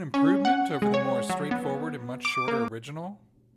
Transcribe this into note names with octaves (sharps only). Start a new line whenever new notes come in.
C#4
F#5
G#3
C#5
F#3
B3
D6
A#3